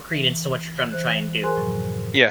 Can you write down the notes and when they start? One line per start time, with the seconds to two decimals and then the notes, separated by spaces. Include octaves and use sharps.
0.12 E3
0.92 E3 C5 F#6
1.43 G#4 A#4 C5 G#5 C6 F#6
1.57 F#2 A2 C3 F3 F#3